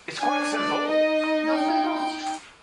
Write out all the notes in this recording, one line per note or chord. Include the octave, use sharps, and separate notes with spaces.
D4 G#5
D5
D#4 D#5
G5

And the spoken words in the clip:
It's quite simple. Доста е простичко.